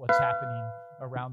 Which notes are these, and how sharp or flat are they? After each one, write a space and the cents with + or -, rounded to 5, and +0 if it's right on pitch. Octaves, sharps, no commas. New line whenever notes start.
B4 +5 F5 -35